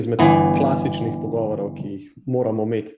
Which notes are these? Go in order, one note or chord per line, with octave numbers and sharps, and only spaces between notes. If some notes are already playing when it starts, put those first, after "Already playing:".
G1 E3 B3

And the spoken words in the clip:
izmed klasičnih pogovorov, ki jih moramo imeti